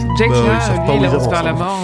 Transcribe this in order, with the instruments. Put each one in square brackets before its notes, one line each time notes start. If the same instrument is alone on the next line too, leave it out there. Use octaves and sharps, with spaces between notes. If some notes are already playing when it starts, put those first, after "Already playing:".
Already playing: [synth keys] C#2 B2 A#3 A#5
B5
A#5
C#2 B2 A#3 A#5
G#5
E5
C#2 B2 A#3 D#5
C#5
B4
B4
B2 A#3